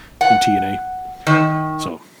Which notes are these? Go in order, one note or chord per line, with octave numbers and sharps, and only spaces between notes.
F#5
D#3